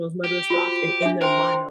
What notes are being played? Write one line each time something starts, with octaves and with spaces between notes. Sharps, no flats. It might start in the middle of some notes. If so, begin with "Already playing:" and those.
G4
F4 F#4 C5
D4 E5
A#4 C5 G5 C6